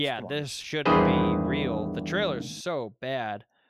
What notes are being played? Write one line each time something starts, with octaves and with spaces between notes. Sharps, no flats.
E2 G2 D#3 G#4 B4 C5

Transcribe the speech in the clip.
yeah, this shouldn't be real. The trailer's so bad.